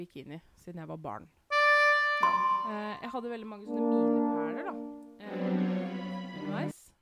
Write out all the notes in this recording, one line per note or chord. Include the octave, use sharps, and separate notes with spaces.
D5
C6
A#3 D4
F#3 G3 B3 C4 D4
F4 C#5
B5
D#3 G3 D4